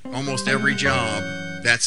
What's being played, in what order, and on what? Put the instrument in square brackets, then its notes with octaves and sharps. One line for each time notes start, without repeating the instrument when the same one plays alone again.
[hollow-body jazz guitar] C4
[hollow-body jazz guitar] G3 [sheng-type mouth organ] C5
[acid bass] G#3 [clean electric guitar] A3 [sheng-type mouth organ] F#5 G6
[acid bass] F#2 [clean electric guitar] C#5
[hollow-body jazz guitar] E3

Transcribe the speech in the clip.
almost every job. That's